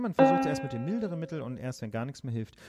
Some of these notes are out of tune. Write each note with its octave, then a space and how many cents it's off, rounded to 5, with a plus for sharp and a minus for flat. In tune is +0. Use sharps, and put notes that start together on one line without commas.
C4 +40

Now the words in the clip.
Man versucht es erst mit dem milderen Mittel und erst wenn gar nichts mehr hilft,